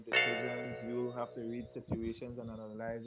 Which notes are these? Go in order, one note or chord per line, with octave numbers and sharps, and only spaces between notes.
B1 F#4 A4 F5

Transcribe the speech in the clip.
decisions. You have to read situations and analyze